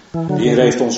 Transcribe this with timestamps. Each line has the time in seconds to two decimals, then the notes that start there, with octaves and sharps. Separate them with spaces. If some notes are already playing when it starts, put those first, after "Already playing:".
0.14 E3
0.29 D3 F#3
0.44 D3
0.61 D3